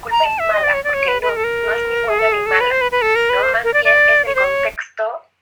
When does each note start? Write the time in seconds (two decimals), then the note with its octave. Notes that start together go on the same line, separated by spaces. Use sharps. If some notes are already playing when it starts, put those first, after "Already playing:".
0.11 A#5
0.25 A5
0.39 E5
0.53 D#5
0.64 D5
0.74 C#5
0.84 D5
0.94 C#5
1.08 B4
1.22 B4
1.29 A#4
1.36 A4
1.44 A#4
2.09 G#4
2.19 A4
2.32 G#4
2.46 A4
2.61 B4
2.71 C5
2.81 B4
2.92 B4
3.02 A4
3.16 A#4
3.30 B4
3.43 C5
3.64 A#4
3.74 D5
3.85 D5
4.26 C#5
4.35 C5
4.44 C#5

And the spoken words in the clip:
culpa es mala, porque no, no es ni buena ni mala, ¿no? Más bien es el contexto